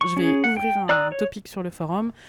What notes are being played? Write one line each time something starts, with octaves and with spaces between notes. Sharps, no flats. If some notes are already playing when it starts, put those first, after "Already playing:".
C#6
C#4 G#4
F#5
G5
D5 A#5 D#6 E6 F#6
C#5